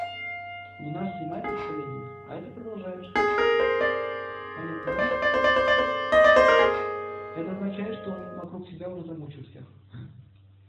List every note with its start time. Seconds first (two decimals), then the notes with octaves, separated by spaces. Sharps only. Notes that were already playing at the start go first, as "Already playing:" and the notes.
Already playing: F5
1.44 G#4
3.15 G#4
3.38 A#4
3.60 C5
3.81 D5
4.87 C5
4.99 D5
5.11 C5
5.22 D5
5.34 C5
5.44 D5
5.56 C5
5.68 D5
5.78 C5
6.12 D#5
6.24 D5
6.36 C5
6.48 A#4
6.59 G#4